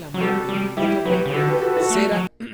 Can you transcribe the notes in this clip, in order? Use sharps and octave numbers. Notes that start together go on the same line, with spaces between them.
F#3
G3 F#4 A4
G3
G3 E4 G4
F#3 G4 B4
C#3
D3 F#4 A4
G4 B4
F#4 A4
B4
F#4 A4
A3
F#3